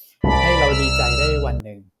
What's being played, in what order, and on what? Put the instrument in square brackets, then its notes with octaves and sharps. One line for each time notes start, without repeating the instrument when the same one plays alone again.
[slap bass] C2 [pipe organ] D5 B5
[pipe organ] E6 F6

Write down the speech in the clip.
ให้เราดีใจได้วันหนึ่ง